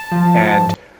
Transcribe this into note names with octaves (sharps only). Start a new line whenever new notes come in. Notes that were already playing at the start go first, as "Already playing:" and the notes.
Already playing: A5
F3
G#2